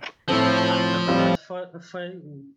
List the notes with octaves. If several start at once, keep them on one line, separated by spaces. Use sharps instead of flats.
A2 F3 A3 C4 A4 C5
A2 G3 C4 F4